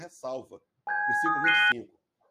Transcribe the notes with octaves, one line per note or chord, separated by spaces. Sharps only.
G#5 G6 G#6
D#6
F#6 A#6 C7 D#7 G7